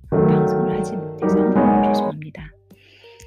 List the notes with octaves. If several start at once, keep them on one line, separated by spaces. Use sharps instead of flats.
D#3 F#3 A3
F#3 G3 D#4 G4 A#4
G#3 B3 D#4 C#5 D#5